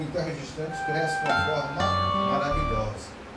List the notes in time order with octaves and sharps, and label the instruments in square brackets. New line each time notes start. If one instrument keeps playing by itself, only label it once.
[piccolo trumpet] G5
[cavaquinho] A4 F5
[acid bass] F#2 [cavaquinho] D5 [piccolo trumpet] C#6
[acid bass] G3
[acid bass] D1 [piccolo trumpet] D6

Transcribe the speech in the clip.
distantes cresce de uma forma maravilhosa.